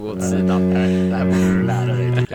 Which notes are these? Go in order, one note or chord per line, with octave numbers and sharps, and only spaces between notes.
F#2
F#2
B2